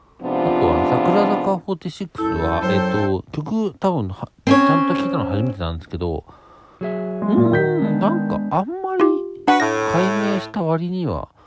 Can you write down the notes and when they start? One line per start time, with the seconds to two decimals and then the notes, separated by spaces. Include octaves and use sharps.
0.22 G#2 C3 F3 B3 D4 F4
2.18 F#2 E4 A4 G6
2.62 F#3 C5 G5
4.47 C4 C#4 C#5
6.81 F#3 G#4 E5
7.22 G#3
7.37 A#2
7.52 D#3 G6 B6
7.82 G#3 B3 D4
9.00 F4 G4
9.48 D4 F#4 B4 F#5
9.60 A2 A#6